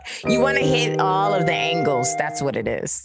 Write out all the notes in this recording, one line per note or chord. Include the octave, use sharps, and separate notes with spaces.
D#2 G4 B4 D#5 D7
D#3
F5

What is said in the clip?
You want to hit all of the angles. That's what it is.